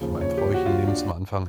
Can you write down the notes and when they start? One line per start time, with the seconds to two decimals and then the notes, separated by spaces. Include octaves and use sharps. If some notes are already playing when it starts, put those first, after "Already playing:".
Already playing: D#2 C#3 F3
0.21 C#5
0.38 G4
0.54 F#4
0.66 F4
0.87 D4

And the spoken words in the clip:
von meinem Frauchen nehme, zum Anfang